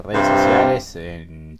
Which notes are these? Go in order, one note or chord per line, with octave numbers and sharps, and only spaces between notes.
G2 C3 C4 F4 G4